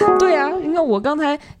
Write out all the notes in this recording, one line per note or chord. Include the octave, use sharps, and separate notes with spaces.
G#4
F#4